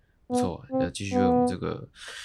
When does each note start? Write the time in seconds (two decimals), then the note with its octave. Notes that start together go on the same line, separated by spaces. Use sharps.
0.31 B3
0.72 C4
1.12 B3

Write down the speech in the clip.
不错。要继续为我们这个